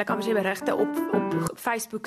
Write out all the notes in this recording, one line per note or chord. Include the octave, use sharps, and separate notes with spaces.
G3
F#3
D4
D4
E4
G3
E3